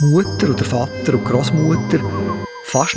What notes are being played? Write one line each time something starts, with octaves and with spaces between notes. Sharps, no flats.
G2 D#3 G3
G#2 G#3 C4
G2 G#3 C4
C4
G3 B3
G#2 G#3 C4
B2
G#3 C4
D3
B2 G#3 C4
G#2 G#3 C4
G3 B3
G2 D#3 G3
F3 G#3